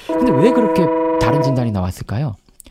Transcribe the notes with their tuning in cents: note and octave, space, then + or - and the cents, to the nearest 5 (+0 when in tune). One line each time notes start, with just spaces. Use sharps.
E4 -40 B4 +0